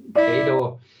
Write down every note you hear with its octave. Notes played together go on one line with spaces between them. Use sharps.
E4 D5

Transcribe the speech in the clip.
Credo